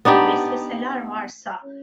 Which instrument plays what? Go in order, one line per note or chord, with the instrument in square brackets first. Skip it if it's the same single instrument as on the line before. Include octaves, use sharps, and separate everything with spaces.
[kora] B3 D4 D#4 G4